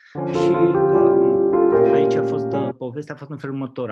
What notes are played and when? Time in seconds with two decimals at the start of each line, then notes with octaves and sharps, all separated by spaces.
0.15 D3 F3 C#4
0.34 F4 A4
0.54 F4 A4
0.74 G4
0.94 G3 C#4 E4 F4 G4
1.14 F4
1.32 F4
1.53 F4 A4
1.72 A#2 A3 C#4 F4 G4 A#4
2.52 A#2 G3 C#4